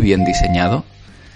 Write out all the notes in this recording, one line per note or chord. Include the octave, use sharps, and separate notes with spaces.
F5